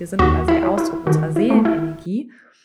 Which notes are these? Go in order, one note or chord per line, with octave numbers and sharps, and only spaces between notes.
D#2 F#4
E4
F#3
E4
D#3 F#4
E4
A3
E4